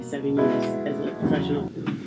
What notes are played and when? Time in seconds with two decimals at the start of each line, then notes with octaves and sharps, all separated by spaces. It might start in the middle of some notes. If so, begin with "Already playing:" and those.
Already playing: B2 A#3
0.37 B2 G#3 B3 E4
1.22 E2 C#3 F#3